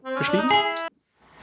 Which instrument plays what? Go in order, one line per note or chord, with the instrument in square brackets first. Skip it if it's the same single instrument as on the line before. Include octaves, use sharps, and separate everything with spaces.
[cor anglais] C4
C#4
D4
D#4
[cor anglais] E4 [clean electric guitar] G#4